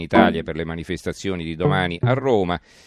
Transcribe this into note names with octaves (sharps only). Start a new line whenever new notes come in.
G3 A#3 E4
D3
B2